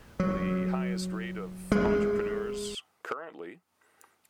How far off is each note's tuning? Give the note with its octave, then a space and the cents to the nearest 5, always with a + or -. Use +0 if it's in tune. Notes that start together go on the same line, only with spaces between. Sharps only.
F#3 -5
G#3 -15